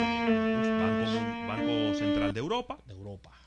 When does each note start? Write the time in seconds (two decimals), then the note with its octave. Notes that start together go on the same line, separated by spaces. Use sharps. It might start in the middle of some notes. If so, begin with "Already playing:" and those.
Already playing: A#3
0.27 A3
1.14 A#3
1.57 D4
2.01 D4